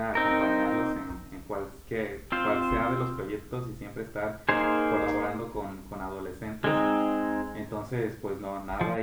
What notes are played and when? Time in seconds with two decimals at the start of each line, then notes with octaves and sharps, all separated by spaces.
0.15 C4 D#4 A#4
2.32 C4 F4 C5
4.49 A#3 D#4 G#4 C5
6.64 G#3 C4 D#4
8.81 F3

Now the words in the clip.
a acompañarlos en, en cual, que, cual sea de los proyectos y siempre estar colaborando con, con adolescentes. Entonces, pues no, nada,